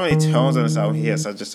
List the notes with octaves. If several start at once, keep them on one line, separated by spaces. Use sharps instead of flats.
D#3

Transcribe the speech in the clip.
many tones on this album here, so I just